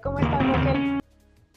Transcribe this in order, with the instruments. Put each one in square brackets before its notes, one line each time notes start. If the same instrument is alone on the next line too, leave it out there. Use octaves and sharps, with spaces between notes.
[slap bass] F1
D#2 C#3 A#3
F1 C4
D#2 C#3 C4
C#4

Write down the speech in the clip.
¿Cómo estás, Raquel?